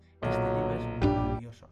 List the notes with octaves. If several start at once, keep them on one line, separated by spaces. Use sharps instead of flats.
B1 A#2 F#3
A#1 G2 G3 D4 G4